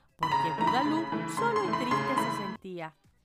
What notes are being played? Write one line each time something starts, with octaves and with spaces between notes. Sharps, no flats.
B5
C#3 A#5
E3 A3 A#5
B5
C#3
E3 A3
C#3 C6
C6
E3 A3
B5
C#3 C6
E3 A3 B5